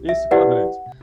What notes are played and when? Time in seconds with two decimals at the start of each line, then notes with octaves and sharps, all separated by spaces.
0.09 E5
0.31 E4 G4 B4 D5 F#5